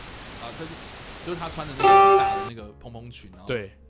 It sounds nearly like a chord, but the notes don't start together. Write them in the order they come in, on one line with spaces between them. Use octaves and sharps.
A4 G4 G3